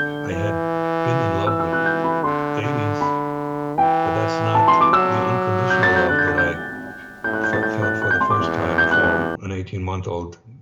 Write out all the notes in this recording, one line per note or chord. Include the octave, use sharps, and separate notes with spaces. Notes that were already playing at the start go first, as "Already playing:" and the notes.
Already playing: D3 G6
E3
E3 E6
E6
F#6
G6
B5
D3 C6
D3
B5
E3 G5
A5
C6
D6
F#3 E6
G6
A6
G6
D3 F#6
G6
A6
G6
A2 G6
F#6
G6
A6
G6
F#6
F#6
G6
C6
D6
E2
G6
F#6
F#6